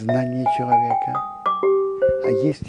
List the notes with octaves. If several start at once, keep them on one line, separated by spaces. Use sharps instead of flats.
E5
G#5
G#5
G5
D#6
D6
G4
C5
G4